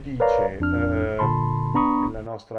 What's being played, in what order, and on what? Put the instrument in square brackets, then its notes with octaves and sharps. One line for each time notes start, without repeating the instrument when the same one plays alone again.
[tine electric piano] A#4 B4 C#5 D5 F5 A#5
F2 D4 F6
A#2 D3 A5 B5 C6
B3 D4 A#5 B5 C#6 D#6